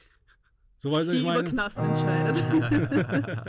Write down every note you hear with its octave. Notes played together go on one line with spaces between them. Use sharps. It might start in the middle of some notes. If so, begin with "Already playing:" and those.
B2 D#3